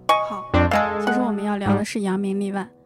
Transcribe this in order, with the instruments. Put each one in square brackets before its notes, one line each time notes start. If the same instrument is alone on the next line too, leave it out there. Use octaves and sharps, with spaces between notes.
[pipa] D#5 G#5 C#6
[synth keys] F2 C4 D4
[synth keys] G#3 A4 [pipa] G#4 D#5 F5
[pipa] F#5
[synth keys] G#2 G3